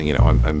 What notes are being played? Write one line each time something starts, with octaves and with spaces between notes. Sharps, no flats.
A#1